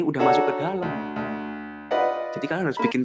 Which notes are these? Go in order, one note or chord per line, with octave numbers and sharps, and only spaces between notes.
D4 F#4 A4 C#5 F#5 A#5
D2
D2
F4 B4 D5 D#5 F#5
A#3 B5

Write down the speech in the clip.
udah masuk ke dalam. Jadi kalian harus bikin